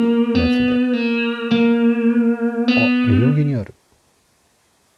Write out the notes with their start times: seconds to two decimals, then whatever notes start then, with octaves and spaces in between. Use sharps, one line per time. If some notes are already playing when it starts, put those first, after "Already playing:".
Already playing: A#3
0.35 B3
0.93 A#3
1.52 A#3
2.68 B3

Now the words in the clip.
やつで。あ代々木にある。